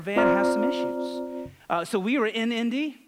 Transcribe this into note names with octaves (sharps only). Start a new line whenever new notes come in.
C4 F4 C5 D5 A#5 F6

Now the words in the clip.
van has some issues. Uh, so we were in Indy.